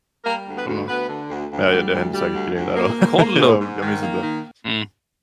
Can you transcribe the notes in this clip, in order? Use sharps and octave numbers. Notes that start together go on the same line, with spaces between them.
G3 A#3 A#4
D2
B3 B4
D2
D2 B3 B4
D3
D2
D2
G3
D2
G3
D2
D2
A#3
G#2
A#3
G#2
G#2
D#3
A#3
D#3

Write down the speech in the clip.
Kommer jag ihåg. Men jag, det hände säkert grejer där. Och Kollo? jag, jag minns inte. Mm.